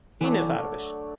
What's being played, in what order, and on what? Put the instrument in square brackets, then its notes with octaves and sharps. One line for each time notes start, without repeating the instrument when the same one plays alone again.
[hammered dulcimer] D3 F#3 A3 D4 [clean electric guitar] E3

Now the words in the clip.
اینه فرقش